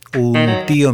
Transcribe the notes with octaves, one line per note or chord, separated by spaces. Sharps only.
D#3
F#3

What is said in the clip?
un tío